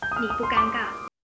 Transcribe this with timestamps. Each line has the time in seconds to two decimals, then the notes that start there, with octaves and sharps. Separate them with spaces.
0.02 G6
0.12 D#6
0.16 F6
0.30 D#6
0.43 C6
0.57 D6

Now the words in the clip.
你不尴尬。